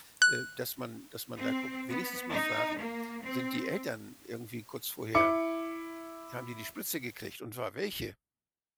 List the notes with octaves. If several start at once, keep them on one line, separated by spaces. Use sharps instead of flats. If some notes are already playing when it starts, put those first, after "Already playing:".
F#6
C4
B3
D#4
A#3
C4
E4 D6 C#7